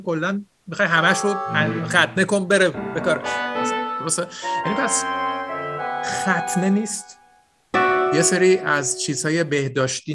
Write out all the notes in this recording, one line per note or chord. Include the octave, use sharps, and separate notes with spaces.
G4 A4 C#5
A#2 E3 A3
C2 G3
G1
B3 D5 G#5
B3 A4
G2 F4 C#5 A#5
F#2 C4 C#4 C#5 G5 C6
F2 D3 E5
B3 G4 F#5 G#5
F#4 D5 E5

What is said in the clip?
کلا می‌خوای همش رو ختنه کن بره به کارش. اصلا درسته؟ یعنی پس ختنه نیست. یه سری از چیزهای بهداشتی